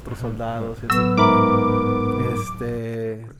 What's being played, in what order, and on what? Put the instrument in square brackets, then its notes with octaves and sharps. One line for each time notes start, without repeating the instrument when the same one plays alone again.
[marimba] A2 F#3 [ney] B3 [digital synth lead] E6
[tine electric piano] G#2 A#4 B5 [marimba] E5 A#5 [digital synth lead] D6